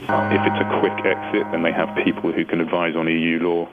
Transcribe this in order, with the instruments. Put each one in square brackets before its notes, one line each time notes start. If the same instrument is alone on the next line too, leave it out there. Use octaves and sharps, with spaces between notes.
[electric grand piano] G#2 G5 A#5 F#6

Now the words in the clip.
if it's a quick exit, then they have people who can advise on EU law